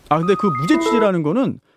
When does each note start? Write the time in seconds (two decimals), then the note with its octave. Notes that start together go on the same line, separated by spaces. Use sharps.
0.23 D#6
0.40 C#6
0.55 C7
0.74 E4
0.86 A4